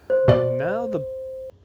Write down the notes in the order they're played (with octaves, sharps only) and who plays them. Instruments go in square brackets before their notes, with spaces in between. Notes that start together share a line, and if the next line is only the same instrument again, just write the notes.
[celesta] C5
[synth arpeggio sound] B2 D5